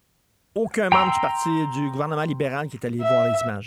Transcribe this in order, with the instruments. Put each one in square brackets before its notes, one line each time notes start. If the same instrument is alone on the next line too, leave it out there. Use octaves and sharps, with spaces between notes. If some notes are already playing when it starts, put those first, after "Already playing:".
[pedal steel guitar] G5 A#5 C6 E6
[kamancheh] E5